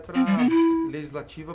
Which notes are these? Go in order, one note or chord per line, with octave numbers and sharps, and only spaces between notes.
C4
G3
B3
E4